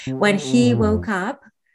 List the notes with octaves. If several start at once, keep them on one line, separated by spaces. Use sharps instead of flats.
C3
D3
C3
A#2
F2